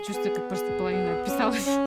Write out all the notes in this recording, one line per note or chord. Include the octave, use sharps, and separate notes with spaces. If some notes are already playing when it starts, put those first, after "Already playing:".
Already playing: G#4
B3
G#4
B3
C#4
C#4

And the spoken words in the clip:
чувствую, как просто половина отписалась,